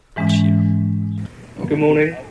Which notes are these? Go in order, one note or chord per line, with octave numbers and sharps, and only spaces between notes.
G#2 E3 G#3 C#4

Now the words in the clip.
Archive. Good morning.